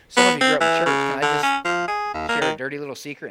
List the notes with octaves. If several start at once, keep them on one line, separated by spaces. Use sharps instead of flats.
B3
C4
E3
C#3
D3
C#4
F3
G#4
D#2
A#3
D#3